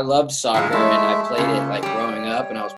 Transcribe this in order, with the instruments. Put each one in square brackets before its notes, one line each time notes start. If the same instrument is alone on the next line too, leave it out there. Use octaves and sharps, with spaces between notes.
[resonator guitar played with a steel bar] A2 F3 G#3 [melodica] A4 F5 A#5
[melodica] G#3 A3 E5 [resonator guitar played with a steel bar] E4
[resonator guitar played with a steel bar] C#3 [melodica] A#3 F4 A4
[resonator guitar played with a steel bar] G3 G4 [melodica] C#5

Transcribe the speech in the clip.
loved soccer and I played it like growing up, and I was